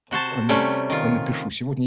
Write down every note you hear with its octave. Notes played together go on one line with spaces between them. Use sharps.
C3 F#4 C5 A5
C3 G3 A3 C#4
D#3 F4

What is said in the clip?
напишу сегодня.